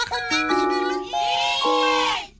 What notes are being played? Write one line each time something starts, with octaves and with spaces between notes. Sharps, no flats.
F#5 G#6
D#4 E6 F#6 D7
D4 F4 F#4 G#5 D6 A#6
F5 G#5
D#4 B4 G#5 A#5 C6 C#6
C#6 G6